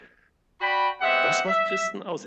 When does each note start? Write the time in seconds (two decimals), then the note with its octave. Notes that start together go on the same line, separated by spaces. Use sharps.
0.60 F#4 D5 G5 B5
1.01 G#3 B3 C4 G4 E5 F#5
1.47 E5